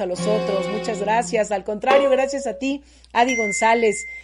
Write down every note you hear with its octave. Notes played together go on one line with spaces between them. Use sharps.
F3 C4 C#4 F#4
C#5
C7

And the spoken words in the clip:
a los otros. Muchas gracias. Al contrario, gracias a ti, Adi González.